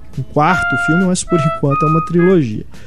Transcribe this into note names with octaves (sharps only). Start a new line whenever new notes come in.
F5
E5
D#6
G#4